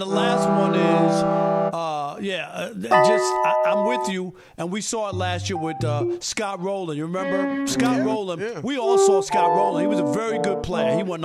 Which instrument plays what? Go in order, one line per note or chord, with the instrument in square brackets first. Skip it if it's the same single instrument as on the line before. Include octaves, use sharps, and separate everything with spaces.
[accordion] E3 G3
[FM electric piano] F#4 D#5 A5 B5
[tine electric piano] G2
G5
A#2
F4
[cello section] C#4
C3
[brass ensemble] G4
D#3 F#4 G#4 B4 F5 A5
B3 D4
D3 A#3
E3 A3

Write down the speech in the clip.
the last one is, uh, yeah, uh, just I, I'm with you, and we saw it last year with uh, Scott Rolen. You remember Scott Yeah, Rolen? yeah. We all saw Scott Rolen. He was a very good player. He wasn't